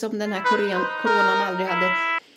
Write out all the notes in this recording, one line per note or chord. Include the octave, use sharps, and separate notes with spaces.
F4
E4
D#4 B4
C5
A#4
E4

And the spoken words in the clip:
som den här coronan aldrig hade